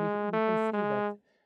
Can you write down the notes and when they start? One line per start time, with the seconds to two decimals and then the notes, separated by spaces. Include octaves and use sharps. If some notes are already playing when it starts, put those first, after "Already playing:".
Already playing: G#3
0.33 A3
0.73 G#3